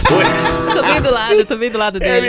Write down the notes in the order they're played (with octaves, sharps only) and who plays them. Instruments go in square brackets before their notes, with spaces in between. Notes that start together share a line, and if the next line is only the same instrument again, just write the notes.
[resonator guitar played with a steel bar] C3 E3 F3 G#3